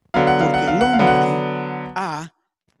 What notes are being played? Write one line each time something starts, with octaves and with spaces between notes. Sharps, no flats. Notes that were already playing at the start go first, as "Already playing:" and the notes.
D3 F#3 B3 F5
F#5
F5
F#5
F5
F#5
F5
D3 F#3 B3
F#5